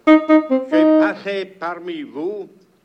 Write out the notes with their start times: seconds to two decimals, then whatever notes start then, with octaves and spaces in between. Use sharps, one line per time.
0.07 D#4
0.29 D#4
0.50 C4
0.72 D#4